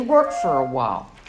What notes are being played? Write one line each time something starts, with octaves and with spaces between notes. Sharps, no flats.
D#5
C#5
F5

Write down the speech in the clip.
worked for a while